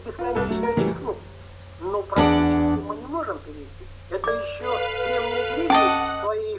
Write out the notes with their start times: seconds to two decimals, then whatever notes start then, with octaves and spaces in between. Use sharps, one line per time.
0.19 F4 B4
0.35 C2 A4
0.48 F#3 A3
0.63 A#4
0.77 A2 E3 F#3 G3 A3
2.16 E2 D4 D5 F#5
4.24 D5 D6
4.60 A4 B4 F5
5.70 C#4 D#5 F#5 A5 D6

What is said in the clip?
бесконечное число. Но практически мы не можем перейти. Это еще древние греки своей